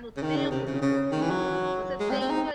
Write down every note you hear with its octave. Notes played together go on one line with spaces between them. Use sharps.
C#3
D#3
C#3
C3
C#3
C#3
D#3
E3
F#3
G#3
C4
C4
D#4